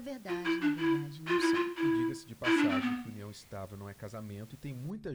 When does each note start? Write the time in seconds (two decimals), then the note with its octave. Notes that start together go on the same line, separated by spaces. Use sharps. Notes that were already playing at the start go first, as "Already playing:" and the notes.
0.29 F4
0.45 E4
0.61 D4
0.78 E4
1.28 F4
1.41 E4
1.54 F4
1.77 E4
2.45 E4
2.57 D4
2.69 C4
2.81 B3